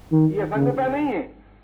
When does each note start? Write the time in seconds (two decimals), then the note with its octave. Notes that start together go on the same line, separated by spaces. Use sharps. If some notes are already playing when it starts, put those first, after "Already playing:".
0.12 D#3
0.55 C#3